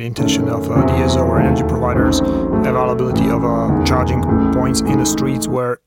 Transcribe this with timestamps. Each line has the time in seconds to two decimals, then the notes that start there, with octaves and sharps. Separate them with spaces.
0.17 F#2 D#3 A3 C#4
0.75 E2 C3 F#3 C4 E4
1.34 D#2 D#3 A3
1.93 A1 A2 F#3 C4 D#4
2.51 A2 F#3 A3
3.10 A1 A2 E3
3.68 F#1 E2 D#3
4.27 A1 A2 E3
4.85 A2 G#3 D#4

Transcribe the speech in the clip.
intention of uh, DSO or energy providers, availability of uh, charging points in the streets where